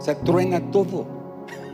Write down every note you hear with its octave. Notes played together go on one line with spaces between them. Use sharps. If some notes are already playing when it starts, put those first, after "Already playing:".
B2 E3 C4 C#4